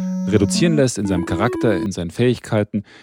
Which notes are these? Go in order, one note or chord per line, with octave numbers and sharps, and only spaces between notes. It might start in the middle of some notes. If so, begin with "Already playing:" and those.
Already playing: F#3
A3
D4
E4
E4
F#4
E4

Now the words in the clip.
reduzieren lässt in seinem Charakter, in seinen Fähigkeiten,